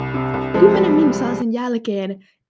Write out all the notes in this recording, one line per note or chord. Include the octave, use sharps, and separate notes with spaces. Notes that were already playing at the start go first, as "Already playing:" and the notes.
Already playing: C2 G3
C3
C2
F3 G#3
G3